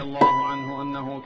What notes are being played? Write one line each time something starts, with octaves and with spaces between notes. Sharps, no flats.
B5